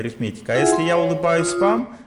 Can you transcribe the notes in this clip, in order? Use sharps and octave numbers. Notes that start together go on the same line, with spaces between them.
E4 F4 G#4 E5 F#5 G#5
C6
C#5
F4 D#6